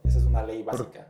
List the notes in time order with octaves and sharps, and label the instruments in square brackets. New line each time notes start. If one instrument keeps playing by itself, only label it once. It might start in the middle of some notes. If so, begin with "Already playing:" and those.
[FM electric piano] B1